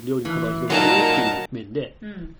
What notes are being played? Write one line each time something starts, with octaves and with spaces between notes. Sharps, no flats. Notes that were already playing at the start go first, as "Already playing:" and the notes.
E3
F#3 D#4 F4 A#4 D5 A5 A#5